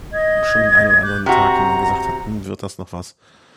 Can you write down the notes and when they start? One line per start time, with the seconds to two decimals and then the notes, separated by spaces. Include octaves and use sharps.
0.13 D#5 G#6
1.03 D6 F#6 G6
1.26 C3 F#4 A#5